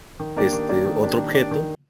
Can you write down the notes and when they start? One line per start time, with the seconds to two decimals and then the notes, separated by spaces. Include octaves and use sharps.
0.20 D#3
0.36 A#3 D4 G4 D5
0.53 D#3
0.69 A#3 D4 G4 D5
0.86 D#3
1.02 A#3 D4 G4 D5
1.18 D#3
1.35 A#3 D4 G4 D5
1.51 D#3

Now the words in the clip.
este otro objeto